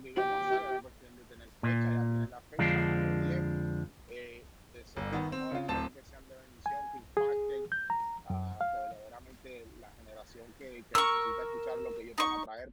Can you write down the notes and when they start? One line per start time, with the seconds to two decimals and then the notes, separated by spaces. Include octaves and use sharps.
0.16 G4
1.63 A#2
2.59 F2 D3 F3 G#3 D4
4.97 G1
5.12 D#3 B3
5.32 C4
5.51 C#3 F4
5.68 D1 C4 A5
6.66 G#5
7.17 G#4
7.72 G6
7.90 A#5
8.30 F#2
8.61 F5
10.95 A#4 C#6 E6
12.18 D#4 C#6